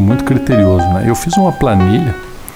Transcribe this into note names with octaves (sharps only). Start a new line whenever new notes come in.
C#4
D#5
G5
G5
F#4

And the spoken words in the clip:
muito criterioso, né? Eu fiz uma planilha